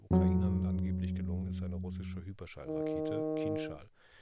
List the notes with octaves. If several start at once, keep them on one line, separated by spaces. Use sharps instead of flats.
F2 F#3
D#3